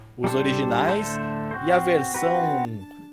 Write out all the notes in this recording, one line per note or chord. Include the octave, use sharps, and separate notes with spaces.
G3 D4 A4 C5
D3 A3 D4 A4 C5
C4 F#4 C5
C4 F#4 B4